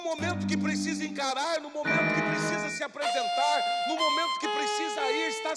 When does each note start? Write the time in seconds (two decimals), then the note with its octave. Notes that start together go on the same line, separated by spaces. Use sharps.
0.18 G2 B3 D#4
1.85 D2 D#3 E3 G#3 A#3 F#6 A#6 D7
3.01 F5
3.98 C6
4.42 G#4
4.98 A4